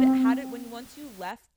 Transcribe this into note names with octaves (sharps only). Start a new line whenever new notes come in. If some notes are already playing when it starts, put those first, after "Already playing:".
Already playing: C4